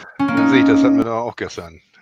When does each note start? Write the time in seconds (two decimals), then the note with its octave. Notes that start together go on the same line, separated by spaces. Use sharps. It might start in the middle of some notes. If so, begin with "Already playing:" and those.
0.19 C#4
0.28 A#3
0.37 D#4